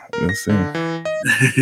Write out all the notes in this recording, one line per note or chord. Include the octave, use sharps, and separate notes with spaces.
A#4
A#6
D3
E3
D#5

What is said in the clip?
we'll see.